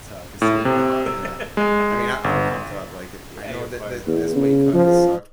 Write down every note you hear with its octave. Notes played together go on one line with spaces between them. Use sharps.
A2
C3
E6
G#3
G1
E2
C#3
F3